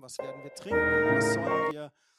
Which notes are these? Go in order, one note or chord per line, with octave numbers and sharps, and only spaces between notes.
C5
E1 D#4 A#4
A2 C#3
A#4 C5 D#5 C#6